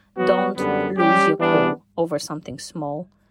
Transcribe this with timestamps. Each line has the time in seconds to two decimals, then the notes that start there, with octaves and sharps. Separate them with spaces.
0.17 F#3 B3 F#4
0.58 F#2 D3 G3 B3
0.98 G3 C#4 G4
1.38 E3 G3 B3 D4